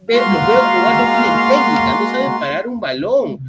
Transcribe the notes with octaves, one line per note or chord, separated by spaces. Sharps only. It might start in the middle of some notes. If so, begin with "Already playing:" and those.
G#3 A#3 F4 F#4 F5 A#5 C6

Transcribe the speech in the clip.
los veo jugar, no tienen técnica, no saben parar un balón.